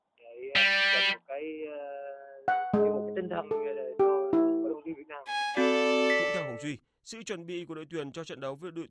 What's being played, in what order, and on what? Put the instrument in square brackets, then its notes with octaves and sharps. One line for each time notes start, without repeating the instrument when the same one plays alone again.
[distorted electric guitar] G3
[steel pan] F#5
G#3
A4
G4
E4
[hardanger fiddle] G#5
[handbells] C4 F#4 [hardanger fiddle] A4 D5
[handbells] B6